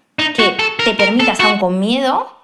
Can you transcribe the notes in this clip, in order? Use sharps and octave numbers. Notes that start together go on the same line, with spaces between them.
D#4
F#4
A4
A#4
A#4
A4
F#4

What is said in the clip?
que te permitas, aun con miedo,